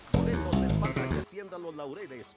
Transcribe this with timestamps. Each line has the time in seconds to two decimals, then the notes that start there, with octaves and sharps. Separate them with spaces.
0.14 F1
0.33 D#2
0.52 C2
0.69 G#1
0.84 C3
0.96 C3
1.11 D2